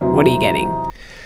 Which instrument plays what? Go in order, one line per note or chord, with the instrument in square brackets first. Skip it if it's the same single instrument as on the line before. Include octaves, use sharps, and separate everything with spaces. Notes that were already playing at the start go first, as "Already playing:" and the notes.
[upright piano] E2 C3 F#3 C4 E4 [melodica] D#4